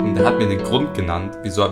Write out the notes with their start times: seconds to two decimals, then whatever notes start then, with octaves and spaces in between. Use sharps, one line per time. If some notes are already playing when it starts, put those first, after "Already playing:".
Already playing: F#3 E4
0.19 A3 B4
0.59 F#3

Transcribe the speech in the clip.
und der hat mir den Grund genannt, wieso er